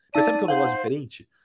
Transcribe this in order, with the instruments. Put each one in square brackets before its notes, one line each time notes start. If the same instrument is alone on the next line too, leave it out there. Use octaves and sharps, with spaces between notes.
[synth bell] D#4 A5 D#7 [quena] D5
[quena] C5 [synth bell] F5 F#5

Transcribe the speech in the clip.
Percebe que é um negócio diferente?